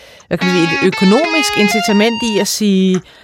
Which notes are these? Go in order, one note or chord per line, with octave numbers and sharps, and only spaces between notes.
C#4
A4
G#4
F5
A#5